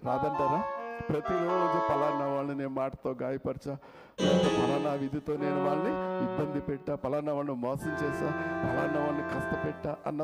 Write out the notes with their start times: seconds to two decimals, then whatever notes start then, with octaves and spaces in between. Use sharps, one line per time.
0.05 C#4
0.33 F4 A5
0.54 C#5
0.77 A#3
1.24 G4 E5 F5
1.48 E4 A4 C#5 B5
4.18 F2 F#3 G#3 B4 C5
4.43 D#4 E4 G#4 A4
5.38 F#3
7.80 F2 E4 F4 G4 G5 A5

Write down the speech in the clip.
రాదంటారా? ప్రతిరోజు పలానా వాళ్ళని నేను మాటతో గాయపరచా లేకపోతే పలానా విధితో నేను వాళ్ళని ఇబ్బంది పెట్టా పలానా వాళ్ళని మోసం చేశా పలానా వాళ్ళని కష్టపెట్టా అన్న